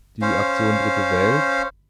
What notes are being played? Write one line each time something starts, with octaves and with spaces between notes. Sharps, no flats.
C#4 C5 F5